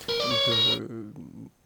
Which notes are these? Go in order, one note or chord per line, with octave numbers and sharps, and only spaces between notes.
A#4
D5
C#5
A#4